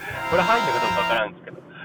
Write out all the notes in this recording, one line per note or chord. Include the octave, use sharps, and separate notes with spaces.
E4 C5 E5 F5 G5 A#5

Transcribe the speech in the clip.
これ入るのかどうかわからんですけど、